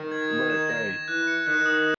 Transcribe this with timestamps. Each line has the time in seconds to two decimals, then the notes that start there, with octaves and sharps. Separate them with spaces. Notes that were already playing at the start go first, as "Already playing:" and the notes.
Already playing: D#3
0.11 G#6
0.31 G#6
0.50 E7
0.69 A#6
0.89 E7
1.08 E3 F#6
1.27 C#7
1.46 D#3 F#6
1.66 D#6